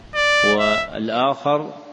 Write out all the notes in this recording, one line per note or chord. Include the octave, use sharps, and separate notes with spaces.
D5
E5